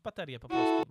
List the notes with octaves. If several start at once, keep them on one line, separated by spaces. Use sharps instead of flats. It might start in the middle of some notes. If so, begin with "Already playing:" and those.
E4 F#4 A4